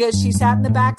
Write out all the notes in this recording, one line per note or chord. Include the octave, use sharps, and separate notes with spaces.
G2
G2
G#2
A2